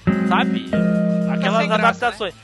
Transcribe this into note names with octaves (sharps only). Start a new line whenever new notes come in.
F#3 G#3 C4
F3 G#3 A#4 D#5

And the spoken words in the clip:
sabe, aquelas sem graça, adaptações.